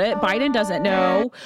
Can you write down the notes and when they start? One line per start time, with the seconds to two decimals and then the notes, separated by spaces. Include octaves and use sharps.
0.12 D4
0.84 A#3 C#4